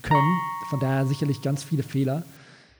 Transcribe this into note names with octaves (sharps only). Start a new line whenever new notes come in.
A#5 C#6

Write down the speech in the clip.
können. Von daher sicherlich ganz viele Fehler.